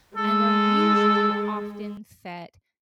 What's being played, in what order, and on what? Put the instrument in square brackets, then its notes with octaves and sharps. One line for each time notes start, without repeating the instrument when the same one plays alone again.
[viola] G#3 [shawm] A4